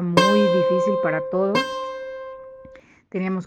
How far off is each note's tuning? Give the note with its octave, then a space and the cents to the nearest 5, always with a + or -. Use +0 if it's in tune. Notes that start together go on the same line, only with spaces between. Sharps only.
C5 +0
C5 +10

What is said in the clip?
muy difícil para todos. Teníamos